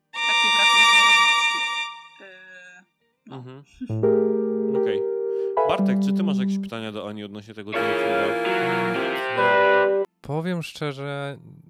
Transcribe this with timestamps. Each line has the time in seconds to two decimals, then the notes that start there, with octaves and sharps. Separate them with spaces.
0.18 A#5 D6
3.89 A2
4.03 A3 G4 G#4 A#4
4.75 G4 A#4
5.57 A4 B4 E5 F5 G#5 B5
5.79 G3
7.74 E3 A#3 F4 G#4 C#5
8.46 F#3
8.96 C4 G4
9.38 G3 B4